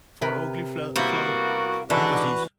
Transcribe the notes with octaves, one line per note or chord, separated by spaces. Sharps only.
C3 A#4 B4
G3 A#3 B3 E4 F#4 C5
G#2 D3 E3 D4 F#4 B4